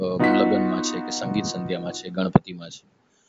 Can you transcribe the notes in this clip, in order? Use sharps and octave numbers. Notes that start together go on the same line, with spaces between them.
B3 D#4 F4 F#4 F#5 B6